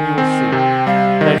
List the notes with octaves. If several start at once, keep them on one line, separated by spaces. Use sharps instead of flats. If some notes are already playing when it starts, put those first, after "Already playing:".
Already playing: D#3 G#5
C4
C3 G5 G#5
G3 F5
D#3 D#5